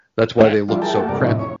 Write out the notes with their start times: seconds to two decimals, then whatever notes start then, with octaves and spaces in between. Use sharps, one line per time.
0.69 F3 G3 D4 E4 F4
0.82 E4 G#4 A#4 G5 A5
0.94 A3 A#3 F#4 G4 A4
1.09 G2 C3 A#4 D5
1.21 A2 C3 F3 C#4 D#4 E4
1.39 C#5